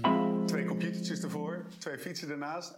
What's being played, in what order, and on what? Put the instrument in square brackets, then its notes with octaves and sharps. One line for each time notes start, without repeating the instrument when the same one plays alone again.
[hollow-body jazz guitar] F3 G#3 C4 F4 E5 B5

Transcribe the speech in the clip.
Twee computertjes ervoor, twee fietsen ernaast.